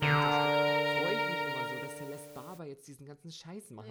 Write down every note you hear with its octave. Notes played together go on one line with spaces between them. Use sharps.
D3 A#4